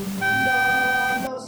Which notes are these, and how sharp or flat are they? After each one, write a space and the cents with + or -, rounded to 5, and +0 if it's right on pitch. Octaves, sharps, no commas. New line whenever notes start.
G5 -20